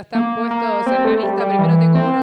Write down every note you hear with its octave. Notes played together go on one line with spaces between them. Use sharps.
A#3
A#3
C4
A3
G3
G3
E3
C4